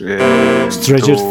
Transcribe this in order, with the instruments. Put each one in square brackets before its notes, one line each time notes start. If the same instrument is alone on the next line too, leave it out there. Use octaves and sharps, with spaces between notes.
[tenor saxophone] C3 [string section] A#3 E4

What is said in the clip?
Uh, Stranger do...